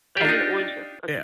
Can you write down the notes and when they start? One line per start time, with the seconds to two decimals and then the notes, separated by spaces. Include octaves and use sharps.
0.17 G4
0.21 F4
0.25 D4
0.29 D#4